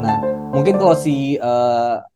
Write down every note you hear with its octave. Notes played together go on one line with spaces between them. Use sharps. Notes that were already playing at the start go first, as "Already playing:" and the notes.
Already playing: D2 D3 A3
A5
C5
C5
C5
D5
C5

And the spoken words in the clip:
Nah mungkin kalau si eh,